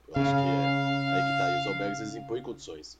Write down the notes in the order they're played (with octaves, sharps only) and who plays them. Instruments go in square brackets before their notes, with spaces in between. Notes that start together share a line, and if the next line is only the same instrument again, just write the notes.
[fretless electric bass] C#3 [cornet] F5